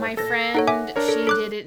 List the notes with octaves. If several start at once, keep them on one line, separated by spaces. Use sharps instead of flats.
A4 A#6
D#4 A4 C#5 F#5
E5 G#5 D6
D4 A#4 C#5
A4
A4 D6 F#6